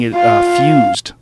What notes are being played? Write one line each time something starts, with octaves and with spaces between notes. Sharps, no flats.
F4 F5